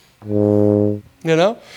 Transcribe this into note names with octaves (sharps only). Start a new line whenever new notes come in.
G#2